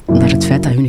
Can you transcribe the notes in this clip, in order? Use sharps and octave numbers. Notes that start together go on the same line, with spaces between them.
F#1 F#2 C#3 F#3 A#3 E4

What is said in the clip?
naar het feit dat hun